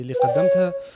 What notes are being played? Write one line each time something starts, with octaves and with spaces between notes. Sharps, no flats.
B4
G5
D5
C#5